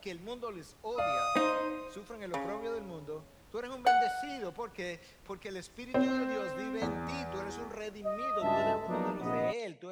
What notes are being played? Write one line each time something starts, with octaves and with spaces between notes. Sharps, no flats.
D5 F5 D#6
D#4 C5
C#3
F#5
C4
E2
D#5
C#2 G2 G#3 F#4 E5 A5
F3 F#3 A#3 B3 D4 D#4
A#1 C3 B3 D#5